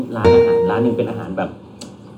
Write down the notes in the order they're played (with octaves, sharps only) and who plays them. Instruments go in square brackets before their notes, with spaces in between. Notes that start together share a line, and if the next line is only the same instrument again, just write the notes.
[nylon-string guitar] A#4